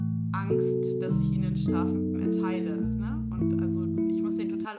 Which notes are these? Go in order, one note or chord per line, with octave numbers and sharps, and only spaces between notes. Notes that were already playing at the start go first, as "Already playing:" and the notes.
Already playing: A2 E3 A3
C3 F#3 B3 F#4 A4
C2 C3 D#3 G3 D#4
F#2 F#3 B3 D#4 A4
F#3 A3 E4 A4
C2 B2 A3
G2 E3 A3 E4
F#3 A3 E4